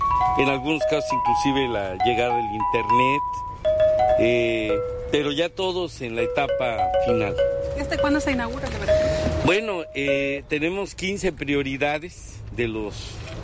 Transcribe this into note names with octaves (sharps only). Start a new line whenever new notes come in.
C#6
B5
F#5
D#5
B5
G#5
F#5
G#5
B5
B5
D#5
D#5
F#5
D#5
B4
B4
C#5
F#5
C#5
B4
C#5
C#5
D#5
C#5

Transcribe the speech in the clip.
en algunos casos inclusive la llegada del Internet, eh, pero ya todos en la etapa final. ¿Hasta cuándo se inaugura la verdad? Bueno, eh, tenemos 15 prioridades de los